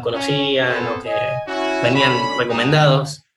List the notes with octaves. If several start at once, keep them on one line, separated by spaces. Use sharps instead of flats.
C#4
B3 C4 G#4 A4
D#5 G#5
C#4 E4 F#4
D3 C#4 B5
G#3 B3 D4 D#4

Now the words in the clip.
conocían o que venían recomendados